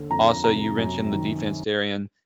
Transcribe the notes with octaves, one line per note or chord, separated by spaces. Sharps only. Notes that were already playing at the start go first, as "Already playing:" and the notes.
Already playing: D#2 D3
F2 A#5
C3 A#5
F#2
D#3